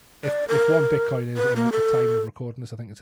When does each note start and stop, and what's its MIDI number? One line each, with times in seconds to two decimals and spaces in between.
0.24 0.45 74
0.49 1.19 70
1.37 1.53 71
1.56 1.70 58
1.72 2.22 69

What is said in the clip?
if if one Bitcoin is and at the time of recording this, I think it's